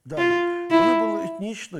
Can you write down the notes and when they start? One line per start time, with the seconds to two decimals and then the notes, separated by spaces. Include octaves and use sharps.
0.18 F4
0.71 E4